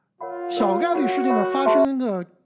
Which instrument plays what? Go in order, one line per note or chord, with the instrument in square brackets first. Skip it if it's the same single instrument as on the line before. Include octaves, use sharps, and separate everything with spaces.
[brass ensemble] F4 [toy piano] A#4 C#5 F#5 B5
[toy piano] A#4 C#5 F#5 B5
[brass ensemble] F#4 [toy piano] A#4 C#5 F#5 B5
[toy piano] A#4 C#5 F#5 B5
G#4 B4 E5 A5 C6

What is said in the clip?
小概率事件的发生的